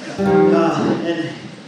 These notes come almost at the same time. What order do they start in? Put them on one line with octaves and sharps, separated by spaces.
G3 F4 D#3 F3